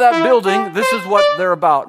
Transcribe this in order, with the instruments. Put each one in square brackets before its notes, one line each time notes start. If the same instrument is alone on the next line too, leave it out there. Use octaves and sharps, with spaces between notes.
[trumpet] E4
G4
C5
D5